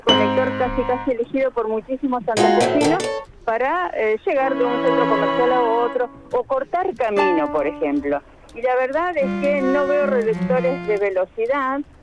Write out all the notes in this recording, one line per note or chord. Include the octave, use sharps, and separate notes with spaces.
G#2 C4 F#7
G#3 D#4 F4 F#4 G#4
A2 D#3 F#3 A3 C4
D#3 B3 A4
A4 C#5
E3 C#4 C#5 B5
D4 D5 A5
G3 F4
F#4
G#3
F3 F#3
F4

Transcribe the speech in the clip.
conector casi casi elegido por muchísimos santafesinos para eh, llegar de un centro comercial a otro o cortar camino, por ejemplo. Y la verdad es que no veo reductores de velocidad,